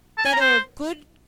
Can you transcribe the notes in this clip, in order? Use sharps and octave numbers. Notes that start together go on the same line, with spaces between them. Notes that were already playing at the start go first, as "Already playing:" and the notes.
A5
G#5
A#5
C5